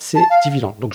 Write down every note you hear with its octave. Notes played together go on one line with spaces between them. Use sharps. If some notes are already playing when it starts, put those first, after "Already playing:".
A5
F5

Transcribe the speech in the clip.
ses dividendes. Donc,